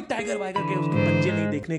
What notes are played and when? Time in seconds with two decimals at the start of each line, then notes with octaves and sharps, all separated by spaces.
0.19 G#4
0.56 D3 E3 B5
0.92 G#2 C5
1.29 G#3